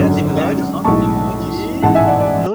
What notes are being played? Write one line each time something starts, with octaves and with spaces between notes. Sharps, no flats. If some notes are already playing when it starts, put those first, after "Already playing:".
Already playing: G#1 F#2 D3 F#3
B1 A2 G#3 A5 C#6
A1 G#2 E3 G#3 F#5 A5
E5 G#5
D5 F#5
D5